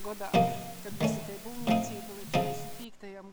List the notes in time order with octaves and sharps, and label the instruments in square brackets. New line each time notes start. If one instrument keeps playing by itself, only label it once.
[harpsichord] F2 C3 F3 A#3 D#4
D#3 A3 C#4
A2 F3 C4 D#4
C#3 F3 C4 D#4